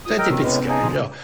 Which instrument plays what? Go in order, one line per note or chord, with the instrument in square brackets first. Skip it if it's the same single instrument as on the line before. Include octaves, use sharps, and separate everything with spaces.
[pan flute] F4 [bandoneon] D#6
[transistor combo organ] F#3 [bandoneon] A#4 D#5 G5 [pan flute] E6
[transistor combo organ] C3 B3 C#4 [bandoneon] D#3
[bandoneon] A2 G#3 [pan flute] B4
[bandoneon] D#4 G#4 [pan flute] A5
[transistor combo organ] B2 D3 F3 [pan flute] C6